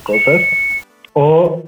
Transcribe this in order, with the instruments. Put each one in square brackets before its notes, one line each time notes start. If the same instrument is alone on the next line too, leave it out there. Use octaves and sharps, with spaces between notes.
[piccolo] C#7